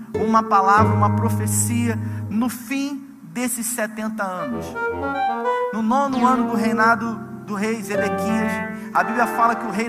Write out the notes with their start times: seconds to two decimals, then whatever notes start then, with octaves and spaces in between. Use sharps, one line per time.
0.14 A4
0.77 G#2
4.38 D5
4.50 E2
4.62 C3
4.75 A#4
4.89 F2
5.01 C#4
5.14 G5
5.28 A#3
5.44 B4
6.13 A#3
7.94 F#2 F3 G4 D5
8.28 A3
8.94 D#4 F4 G4 A4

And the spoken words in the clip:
uma palavra, uma profecia no fim desses 70 anos. No nono ano do reinado do rei Zedequias, a Bíblia fala que o rei